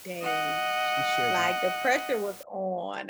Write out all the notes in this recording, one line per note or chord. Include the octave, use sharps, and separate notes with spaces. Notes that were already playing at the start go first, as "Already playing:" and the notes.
D#5 F#5